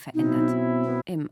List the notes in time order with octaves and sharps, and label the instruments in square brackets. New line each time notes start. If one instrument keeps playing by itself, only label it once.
[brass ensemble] B2 F#3 C4 E4 [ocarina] D#4
[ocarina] B3